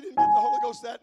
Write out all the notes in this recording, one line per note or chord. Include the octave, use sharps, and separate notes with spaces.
G#5